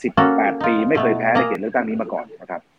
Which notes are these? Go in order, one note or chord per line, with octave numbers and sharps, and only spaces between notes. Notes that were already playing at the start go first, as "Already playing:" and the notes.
A#3 C#4 F#4 A4
D#4 F4
B2 A3 B3
A#3 G#4 A#5